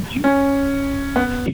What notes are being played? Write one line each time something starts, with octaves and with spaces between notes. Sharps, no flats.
C#4
B3